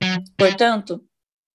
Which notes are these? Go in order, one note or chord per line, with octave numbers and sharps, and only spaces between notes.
F#3
G3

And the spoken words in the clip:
Portanto,